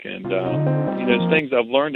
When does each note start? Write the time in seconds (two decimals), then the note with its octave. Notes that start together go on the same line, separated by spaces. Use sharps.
0.25 C3 F4
0.46 D#4
0.52 C3
0.56 D3
0.67 C4
0.87 G3 C4
1.09 A#3
1.20 F3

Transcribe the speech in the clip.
And um, you know, it's things I've learned.